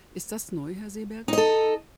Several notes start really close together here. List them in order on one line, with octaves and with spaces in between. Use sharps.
D#4 D#5 A4